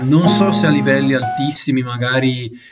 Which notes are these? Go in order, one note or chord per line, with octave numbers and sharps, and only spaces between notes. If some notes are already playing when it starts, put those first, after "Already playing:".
A#2 G#3
F#5